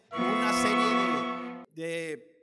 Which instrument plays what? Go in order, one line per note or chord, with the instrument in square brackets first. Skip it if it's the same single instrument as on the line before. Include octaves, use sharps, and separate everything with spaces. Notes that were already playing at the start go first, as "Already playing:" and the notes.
[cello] F3 B3 [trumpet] E5 [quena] C#6